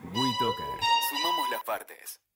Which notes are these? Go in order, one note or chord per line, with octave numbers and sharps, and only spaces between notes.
B5
A#5
B5